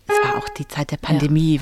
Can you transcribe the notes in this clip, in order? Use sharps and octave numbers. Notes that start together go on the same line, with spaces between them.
G#4